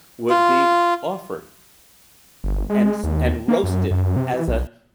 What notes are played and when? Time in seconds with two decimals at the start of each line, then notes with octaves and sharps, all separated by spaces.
0.30 F4
2.44 G1
2.70 G#3
3.04 D#2
3.48 A#3
3.63 F#2
3.91 F#2
4.16 C3
4.34 E3
4.48 B1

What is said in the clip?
would be offered and, and roasted as a